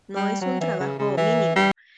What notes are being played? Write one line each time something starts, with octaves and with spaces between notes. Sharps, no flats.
G3
F#3
E3
C#3
C#3
E3
G3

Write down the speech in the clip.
No es un trabajo mínimo.